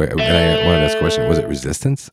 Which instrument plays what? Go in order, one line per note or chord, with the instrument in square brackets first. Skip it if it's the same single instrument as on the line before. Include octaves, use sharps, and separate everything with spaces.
[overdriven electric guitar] A4 E5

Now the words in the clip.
I wanted to ask a question: Was it resistance?